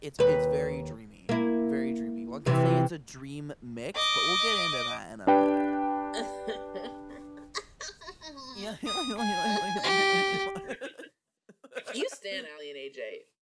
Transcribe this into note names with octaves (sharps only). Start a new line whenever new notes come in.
D#2 B4
A#3 E4
C3 E3
D#5 D6
D4 G4 B4 G5
D#6
G#5
G4